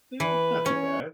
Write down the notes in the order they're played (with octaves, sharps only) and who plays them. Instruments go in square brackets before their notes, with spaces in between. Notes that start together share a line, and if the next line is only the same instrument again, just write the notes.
[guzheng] E3 [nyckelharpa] B4
[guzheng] C#4 [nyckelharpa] C#5